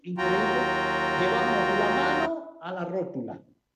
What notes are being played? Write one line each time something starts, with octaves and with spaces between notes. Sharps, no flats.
D#2 F#3 F4 F#4 G5 A#5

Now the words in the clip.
Increíble, llevamos la mano a la rótula,